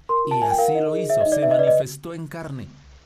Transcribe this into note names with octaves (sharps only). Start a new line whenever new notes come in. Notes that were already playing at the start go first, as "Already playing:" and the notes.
A#4 C6
F4
A5
A#4 G#5
G5
A#4 F5
F#5
D#4 D#5
G#4
C#5 E5
D#4 D#5
D5
B4 E5
D#5
B4 D5
D#5